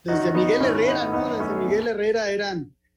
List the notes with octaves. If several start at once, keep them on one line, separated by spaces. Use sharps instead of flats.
F#2 D#3 D#4 F#4
B3 D#4
G#2 D#3 C#4 E4
B3 D#4
F#2 D#3 B3 D#4
A3 C#4
B2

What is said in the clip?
Desde Miguel Herrera, ¿no? Desde Miguel Herrera eran,